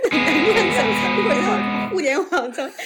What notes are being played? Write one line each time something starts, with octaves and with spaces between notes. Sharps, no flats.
G#3 B3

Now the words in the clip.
能量层，一会儿在互联网层、